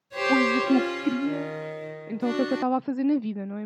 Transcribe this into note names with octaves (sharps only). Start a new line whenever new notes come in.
G4 C5 C#5
C#4 F4
D#3
D4 F#4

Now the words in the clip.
coisa que eu queria, então o que é que eu estava a fazer na vida, não é?